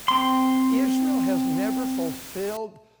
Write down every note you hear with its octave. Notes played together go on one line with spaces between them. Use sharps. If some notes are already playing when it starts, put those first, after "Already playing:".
C4 C6